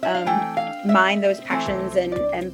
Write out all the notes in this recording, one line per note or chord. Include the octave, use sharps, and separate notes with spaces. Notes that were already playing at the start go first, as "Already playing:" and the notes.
E5
F5
E3 A3 G5
F5
E5
E3 A3 C4
D5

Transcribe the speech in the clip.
um, mine those passions and, and